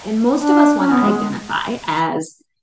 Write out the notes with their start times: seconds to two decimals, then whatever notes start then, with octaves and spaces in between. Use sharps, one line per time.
0.37 D4
0.80 C#4
0.91 B3
1.02 G#3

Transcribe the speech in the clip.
And most of us want to identify as